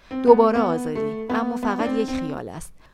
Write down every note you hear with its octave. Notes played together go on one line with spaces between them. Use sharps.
C4
B3
A3
B3
A3
B3
B3
D4
C4
C4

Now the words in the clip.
دوباره آزادی اما فقط یک خیال است.